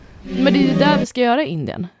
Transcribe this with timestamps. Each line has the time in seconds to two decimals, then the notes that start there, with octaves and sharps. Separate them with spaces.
0.22 F#3 G3 C4 G4
0.58 E3 G3 D4 C#5 D#5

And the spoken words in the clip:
Men det är där vi ska göra i Indien.